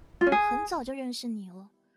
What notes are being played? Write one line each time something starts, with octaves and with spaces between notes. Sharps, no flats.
F4
C#4
G#4